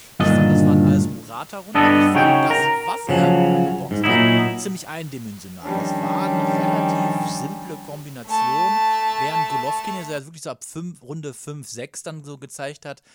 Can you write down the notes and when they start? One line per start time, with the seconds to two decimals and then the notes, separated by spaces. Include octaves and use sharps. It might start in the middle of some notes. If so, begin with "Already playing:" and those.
0.20 D2 G2 A#2 D#3 D4 D#5
1.75 G2 B3 D4 A4 D#5
2.14 C#3 D#4 F#4 C#5 G5
2.50 A#4 A#5
3.09 C#3 F3 F#3
3.91 G#2
4.04 A#2 F#3 D#4 E4
5.61 D#3 F3 G3 C#4 D4
8.27 A3 A5